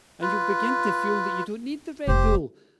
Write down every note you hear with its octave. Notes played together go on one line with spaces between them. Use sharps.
F4 B4
F1 G4 C5